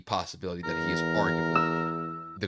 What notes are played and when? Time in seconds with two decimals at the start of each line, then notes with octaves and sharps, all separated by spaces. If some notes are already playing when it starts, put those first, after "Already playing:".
0.64 E2 A#4
1.55 E6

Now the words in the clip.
possibility that he is arguably the